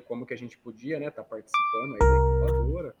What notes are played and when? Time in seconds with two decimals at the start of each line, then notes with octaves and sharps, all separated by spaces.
1.54 D6
2.01 C2 A#4